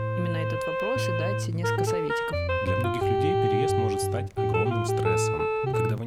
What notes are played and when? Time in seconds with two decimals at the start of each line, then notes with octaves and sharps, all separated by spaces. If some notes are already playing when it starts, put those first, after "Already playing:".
Already playing: A2 C5
0.96 A2
1.64 A#4
1.78 G4
1.87 A4
2.10 A#4
2.33 F2 D5
2.49 C5
2.66 G2 C5
2.84 F4
3.01 G2 G4
3.18 G2
3.34 A2
3.52 A#2
3.69 G2
4.02 G2
4.37 A2 G4
4.54 A4
4.65 G4
4.71 F4
4.88 G4
5.05 A4
5.39 A4
5.63 C3 G4
5.73 A#2 A4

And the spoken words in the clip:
именно этот вопрос и дать несколько советиков. Для многих людей переезд может стать огромным стрессом. И когда вы